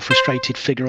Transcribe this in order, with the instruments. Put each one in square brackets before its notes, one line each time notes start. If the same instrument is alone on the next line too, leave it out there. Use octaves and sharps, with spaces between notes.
[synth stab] C5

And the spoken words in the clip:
frustrated figure